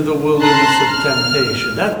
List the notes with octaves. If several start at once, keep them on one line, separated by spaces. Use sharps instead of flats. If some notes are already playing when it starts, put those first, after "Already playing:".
A5 A#5 C6 F#6
F6